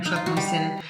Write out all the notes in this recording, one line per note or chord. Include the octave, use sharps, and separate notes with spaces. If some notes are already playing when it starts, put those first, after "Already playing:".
D#4
F4
F#4
G3